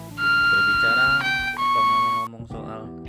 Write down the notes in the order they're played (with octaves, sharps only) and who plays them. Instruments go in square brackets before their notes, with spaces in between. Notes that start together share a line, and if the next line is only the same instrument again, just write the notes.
[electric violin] F6
G5
C#6